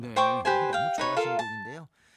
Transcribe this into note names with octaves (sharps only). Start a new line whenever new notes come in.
C5 G5 C#6 D6
G4 B4 C5 G#5
F5 G5
D#4 B4 C#5
F4 A4 A#4 F5
A5